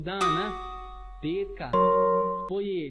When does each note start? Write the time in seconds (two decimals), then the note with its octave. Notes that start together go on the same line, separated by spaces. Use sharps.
0.21 F#4 D6 D#6
1.73 F#3 A#4 C#5 C6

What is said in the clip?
dana petka spoje